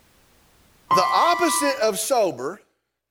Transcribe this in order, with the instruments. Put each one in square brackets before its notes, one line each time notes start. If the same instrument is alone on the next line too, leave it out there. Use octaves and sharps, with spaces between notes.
[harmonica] B5 D6 [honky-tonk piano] C6